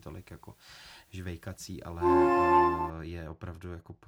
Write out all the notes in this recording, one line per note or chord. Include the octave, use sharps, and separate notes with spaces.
C#4 F4 A5 C6